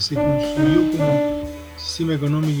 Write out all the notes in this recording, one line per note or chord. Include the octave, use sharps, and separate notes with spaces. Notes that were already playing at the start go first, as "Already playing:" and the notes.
D4
D#4
D4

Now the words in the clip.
se construyó como sistema económico